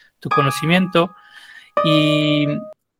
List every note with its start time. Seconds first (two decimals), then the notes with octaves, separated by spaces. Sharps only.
0.31 G#5 D6 D#6
1.77 D5 D#5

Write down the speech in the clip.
tu conocimiento. Y,